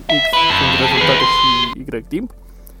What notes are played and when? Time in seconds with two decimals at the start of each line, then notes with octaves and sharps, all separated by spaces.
0.09 E5
0.33 E4 B4
0.50 F2
0.97 G#4 B4
1.20 G4 C6